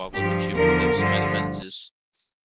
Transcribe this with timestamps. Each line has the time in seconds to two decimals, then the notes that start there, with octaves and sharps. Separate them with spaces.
0.14 G2 F3 G4
0.55 E2 D3 F3 A#4
0.96 G2 D3 F3